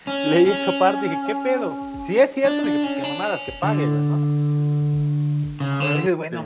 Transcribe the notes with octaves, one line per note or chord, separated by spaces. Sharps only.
C#4
C#4
D4
D4
C#4
D4
C#4
D3
C#3
D3